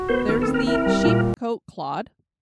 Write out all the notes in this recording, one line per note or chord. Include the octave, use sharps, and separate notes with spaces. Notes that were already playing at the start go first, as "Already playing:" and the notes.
Already playing: F#4
B3 C5
D#3 A#4
A4
C4
A#4
E4 A#4
G3
A#2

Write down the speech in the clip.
There's the sheep coat clod,